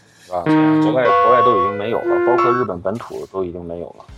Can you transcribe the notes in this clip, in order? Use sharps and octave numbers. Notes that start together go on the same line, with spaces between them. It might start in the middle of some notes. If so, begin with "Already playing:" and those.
D#3 D#4
B4 F5 C#6
F4
C#6 E6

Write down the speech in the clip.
是吧？国外国外都已经没有了，包括日本本土都已经没有了。